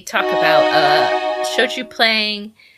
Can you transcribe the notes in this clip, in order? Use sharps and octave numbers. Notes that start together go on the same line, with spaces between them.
D#4 F#4 D#5 G#5